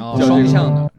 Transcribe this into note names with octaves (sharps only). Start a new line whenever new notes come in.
C3
D3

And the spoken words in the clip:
双向的。